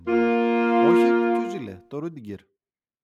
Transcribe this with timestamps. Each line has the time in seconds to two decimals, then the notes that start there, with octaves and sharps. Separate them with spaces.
0.08 A#3 F4